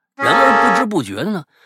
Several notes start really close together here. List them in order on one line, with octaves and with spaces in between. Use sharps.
C#4 G#4 A4 A#3